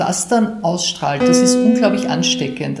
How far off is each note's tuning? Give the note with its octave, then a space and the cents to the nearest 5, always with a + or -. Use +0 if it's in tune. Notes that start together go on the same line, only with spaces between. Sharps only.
B3 +20
B3 +35